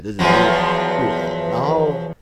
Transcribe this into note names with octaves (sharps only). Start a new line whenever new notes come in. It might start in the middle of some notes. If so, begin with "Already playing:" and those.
E2 F3 F#3